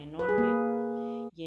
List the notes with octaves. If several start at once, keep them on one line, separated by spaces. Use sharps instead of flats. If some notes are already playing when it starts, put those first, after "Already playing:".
B4
G#4
A#3